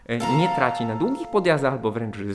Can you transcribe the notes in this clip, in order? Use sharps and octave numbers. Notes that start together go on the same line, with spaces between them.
A4 F5 A#5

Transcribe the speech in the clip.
nie traci na długich podjazdach, albo wręcz